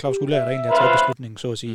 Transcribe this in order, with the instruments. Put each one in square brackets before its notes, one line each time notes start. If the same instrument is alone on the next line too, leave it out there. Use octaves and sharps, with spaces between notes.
[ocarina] G4
E5
[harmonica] B4 C5 F5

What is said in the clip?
Claus Gullager, der egentlig har taget beslutningen, så at sige.